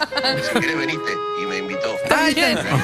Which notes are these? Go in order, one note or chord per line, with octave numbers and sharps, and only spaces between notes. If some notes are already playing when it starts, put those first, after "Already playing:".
C5
E4
G#4
C#5
C#5
C5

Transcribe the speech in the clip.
Y si querés veniste. Y me invitó.